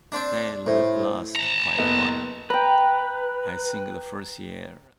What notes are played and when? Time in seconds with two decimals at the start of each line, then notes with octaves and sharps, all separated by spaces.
0.12 C4 D4 D5
0.67 A2 C5
1.35 A5 A#5
1.78 F#1 B3
2.50 B4 G5 A#5